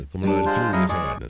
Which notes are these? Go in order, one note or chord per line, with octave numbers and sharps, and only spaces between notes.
G3 D4 A5
G#3 F4 C5
F#3 E4 G#4 D#5 F5
G#3 G#4 D5 C#6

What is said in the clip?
la- como la del flu y esa vaina.